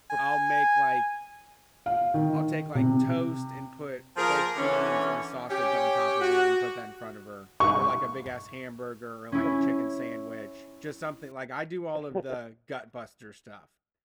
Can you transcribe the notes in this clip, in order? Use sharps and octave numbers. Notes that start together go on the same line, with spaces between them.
G#5
F5
D#3
C3
F3 A#3 G#4 A#4
D3 E3 C#4
C#4 G4
F#4
C#6
C#4 E4